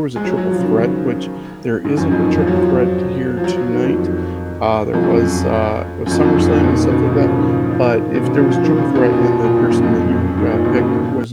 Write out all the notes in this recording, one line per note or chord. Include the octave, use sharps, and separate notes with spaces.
G#3
F#3
F#3
F3
C#3
D#3
C#3
G#2
F#2
F2
D#3
F3
F#3
F3
F3
F#3
F#3
D#3
F2
F2
F#2
F#2
F2
F2
G#2
A#2
B2
D#3
C#3
B2
G#2
F3
D#3
C#3
D#3
F3
F3
D#3
B2
C#3
F3
F3
D#3
C#3
B2
A#2
A#2
G#2
F#2
F2
F#2
G#2
A#2
B2
C#3
D#3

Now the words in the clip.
was a triple threat, which there isn't a triple threat here tonight, uh, there was was SummerSlam and stuff like that. But if there was a triple threat and the person that you uh, picked was